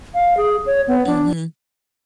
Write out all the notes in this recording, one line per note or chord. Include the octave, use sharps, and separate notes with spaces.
F5
G#4
C#5
B3
D4